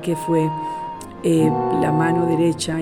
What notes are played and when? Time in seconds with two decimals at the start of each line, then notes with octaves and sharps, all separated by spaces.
0.11 A#5
1.39 B2 A#3 B3 F#4 A5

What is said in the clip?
que fue eh, la mano derecha